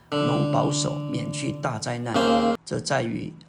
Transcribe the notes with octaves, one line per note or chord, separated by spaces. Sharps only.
D3
D#2 C#3 A#3 C5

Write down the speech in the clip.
蒙保守，免去大灾难。这在于